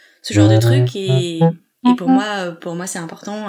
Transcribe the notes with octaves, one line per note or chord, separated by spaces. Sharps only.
G#2
A2
A#2
B2
C3
E3
B3
C4